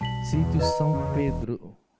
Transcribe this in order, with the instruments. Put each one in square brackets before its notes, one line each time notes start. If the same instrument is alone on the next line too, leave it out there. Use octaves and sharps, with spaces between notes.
[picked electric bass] B1 B2 G3 [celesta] A5 B6 F#7
[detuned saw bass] E2
[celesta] B4 D#5 A#5
[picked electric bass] F#1 E2 [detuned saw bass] C#3
[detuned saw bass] E1 [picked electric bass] E2 E3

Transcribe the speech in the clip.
Sítio São Pedro,